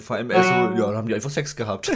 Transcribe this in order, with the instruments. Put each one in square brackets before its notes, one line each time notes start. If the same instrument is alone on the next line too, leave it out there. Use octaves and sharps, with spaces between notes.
[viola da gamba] F#3 F#4